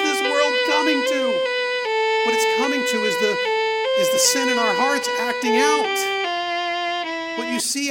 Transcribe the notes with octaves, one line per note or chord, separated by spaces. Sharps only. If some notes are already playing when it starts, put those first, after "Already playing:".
Already playing: G4
B4
C5
B4
A4
B4
A4
C5
B4
B4
A4
G4
F4
E4